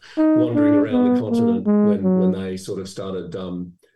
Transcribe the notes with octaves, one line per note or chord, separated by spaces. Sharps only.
D#4
D4
B3
A#3
G#3
F#3